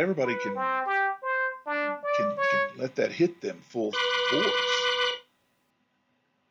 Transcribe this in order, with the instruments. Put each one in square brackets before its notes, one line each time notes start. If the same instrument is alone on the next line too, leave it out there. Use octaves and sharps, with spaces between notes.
[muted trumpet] B4
C4
G4
C5
D4
D5
C#5
[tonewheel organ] B4 B5 C6 D6 F#6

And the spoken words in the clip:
everybody can can can let that hit them full force.